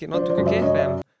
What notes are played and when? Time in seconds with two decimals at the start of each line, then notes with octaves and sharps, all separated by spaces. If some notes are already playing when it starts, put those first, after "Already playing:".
0.14 F3 C5 D5
0.30 C5 D5
0.38 F#2
0.46 D5 E5
0.62 F#2 C#5 D#5
0.78 D5 E5